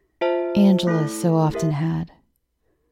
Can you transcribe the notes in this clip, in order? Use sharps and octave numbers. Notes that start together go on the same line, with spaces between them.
F4 C5 E5 A5
A3 E4 A4
E4 G4 A#4 E5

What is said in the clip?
Angela so often had.